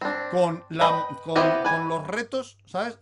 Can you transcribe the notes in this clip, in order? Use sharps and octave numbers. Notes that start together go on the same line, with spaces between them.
C4 D4
B4 D#5 G5 B5
B3 C4 E4 G4 D#5
B4 G#5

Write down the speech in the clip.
Con, la, con, con los retos, ¿sabes?